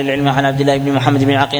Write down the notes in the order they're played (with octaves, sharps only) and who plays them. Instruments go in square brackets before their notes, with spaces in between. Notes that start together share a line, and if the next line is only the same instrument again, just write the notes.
[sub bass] C#3
C#3
C#3
C#3
B2
A#2